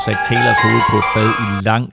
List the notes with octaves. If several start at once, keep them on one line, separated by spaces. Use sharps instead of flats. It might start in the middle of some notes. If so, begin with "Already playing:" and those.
Already playing: G4
A#3 G#5
A5
A4 F#5 G#5
F4 A#5 C6
C6
C#4 B5 C#6
A#3 C6 D6
E6
A#3 C#6 D#6